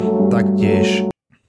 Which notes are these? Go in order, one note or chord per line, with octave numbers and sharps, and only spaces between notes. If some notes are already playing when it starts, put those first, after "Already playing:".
Already playing: G2 F#3 A3
G2
F#3 A3